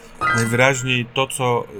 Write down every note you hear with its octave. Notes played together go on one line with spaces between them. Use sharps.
D#6 F6 G6 B6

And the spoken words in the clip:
Najwyraźniej to, co